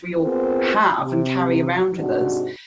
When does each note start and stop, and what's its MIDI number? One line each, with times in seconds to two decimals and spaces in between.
0.22 0.75 59
0.22 0.75 60
0.22 0.75 65
0.22 0.75 68
0.22 0.75 70
0.22 0.75 72
1.02 1.78 48
1.97 2.52 44
1.97 2.52 48
1.97 2.52 62
1.97 2.52 66